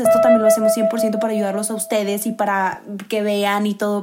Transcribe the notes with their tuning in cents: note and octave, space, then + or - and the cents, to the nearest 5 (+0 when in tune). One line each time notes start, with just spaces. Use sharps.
E5 +0